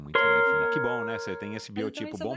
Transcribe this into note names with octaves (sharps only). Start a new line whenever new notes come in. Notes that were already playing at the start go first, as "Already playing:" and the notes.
A#4 C#5 C6